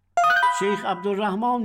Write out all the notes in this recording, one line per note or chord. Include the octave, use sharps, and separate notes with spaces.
F5
D#6
F#6
G6
B5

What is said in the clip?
شیخ عبدالرحمن